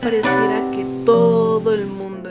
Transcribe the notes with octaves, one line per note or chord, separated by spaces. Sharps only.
B3
C3 D#4 B4 C#5 D5 F#5
F3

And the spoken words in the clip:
pareciera que todo el mundo